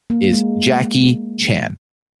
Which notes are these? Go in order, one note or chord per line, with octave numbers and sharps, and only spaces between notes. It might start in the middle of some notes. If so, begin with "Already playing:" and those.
A#3
G#3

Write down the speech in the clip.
is Jackie Chan.